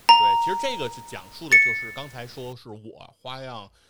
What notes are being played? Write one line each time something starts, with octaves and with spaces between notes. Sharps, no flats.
A#5
A6 C#7